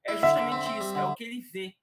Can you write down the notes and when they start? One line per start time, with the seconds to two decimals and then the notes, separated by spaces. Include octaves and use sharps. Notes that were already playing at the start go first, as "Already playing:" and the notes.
0.08 E4
0.23 D3 E5
0.37 D3
0.52 C4
0.66 C4
0.81 G3
0.95 D3